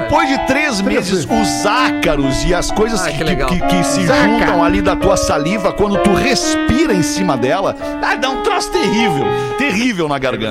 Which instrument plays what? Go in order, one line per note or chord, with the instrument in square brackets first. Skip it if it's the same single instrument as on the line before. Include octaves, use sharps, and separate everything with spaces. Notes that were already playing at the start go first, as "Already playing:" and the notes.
Already playing: [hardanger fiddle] E4
[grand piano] G5 A5
F#5 G#5
[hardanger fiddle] D4 [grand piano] F5 G5
[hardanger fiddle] D4
E4
[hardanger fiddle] E4 [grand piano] E5 F#5
[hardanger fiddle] F4
[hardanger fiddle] C#4 [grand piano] D#5 F5
[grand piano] D5 E5
[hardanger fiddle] D4 [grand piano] C5 D5
[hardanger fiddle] D4
[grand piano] C#5 D#5
[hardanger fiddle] E4
[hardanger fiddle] F4 [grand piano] C5 D5
[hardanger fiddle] D#4
D4
C#4
[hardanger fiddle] D4 [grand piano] D5 E5
[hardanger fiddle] G#4
[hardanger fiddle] G#4 [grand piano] A5
[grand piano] A#5
G5 A5
[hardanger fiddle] G#4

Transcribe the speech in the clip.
Depois de três meses, os ácaros e as coisas Ah, que, que que- que se Zaca. juntam ali da tua saliva, quando tu respira em cima dela, ah, dá um troço terrível. Terrível na garganta.